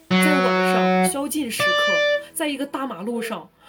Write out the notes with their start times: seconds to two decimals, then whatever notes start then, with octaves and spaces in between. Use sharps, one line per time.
0.11 F#3
1.60 D5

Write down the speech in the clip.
在晚上宵禁时刻，在一个大马路上，